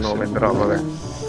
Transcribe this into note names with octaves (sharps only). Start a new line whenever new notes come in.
G#2
C3
A#2
G2
D#3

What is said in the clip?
nome, però vabbè.